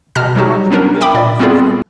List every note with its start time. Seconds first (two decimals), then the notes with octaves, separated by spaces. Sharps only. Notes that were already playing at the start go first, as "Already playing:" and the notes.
0.15 B2 A5 A#5 F6 A#6
0.35 F#3 G3 D#4 F#4 G4
0.71 B3 C#4 D4 A#4
1.01 E5 G5 B5 D6
1.14 A#2 D5
1.39 G3 B3 C4 E4 F4 G#4